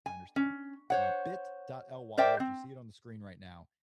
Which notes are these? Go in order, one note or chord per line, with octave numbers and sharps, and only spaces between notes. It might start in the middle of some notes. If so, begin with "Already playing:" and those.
G#5
C#4
C5 C#5 F#5
A#4 C5 D5 E5 G5
C4